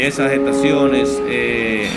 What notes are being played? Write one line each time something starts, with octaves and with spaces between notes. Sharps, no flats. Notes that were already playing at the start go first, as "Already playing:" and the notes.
C#4 G#4